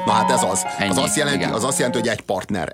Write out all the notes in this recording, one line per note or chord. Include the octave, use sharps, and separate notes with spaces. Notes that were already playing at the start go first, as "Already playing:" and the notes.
Already playing: F#3
G#5 B5
F#5 A#5
F5 G#5
G#3
G#3
F#3
F3
F3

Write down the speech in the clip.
Na hát ez az. Ennyi, az, azt jelenti, az azt jelenti, hogy egy partner.